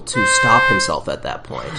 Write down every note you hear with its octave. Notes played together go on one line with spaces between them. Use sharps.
C5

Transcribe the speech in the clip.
to stop himself at that point.